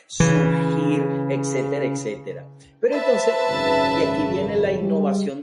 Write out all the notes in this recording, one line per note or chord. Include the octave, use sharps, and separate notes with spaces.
C#3 E3
B4 C5 E5 A5
G#1 F#2 C#3
G3 G#3 G4